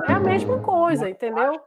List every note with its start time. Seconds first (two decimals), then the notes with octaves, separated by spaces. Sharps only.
0.08 G#2 C#4
0.24 G#2 A#3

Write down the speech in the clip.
aí. É a mesma coisa, entendeu?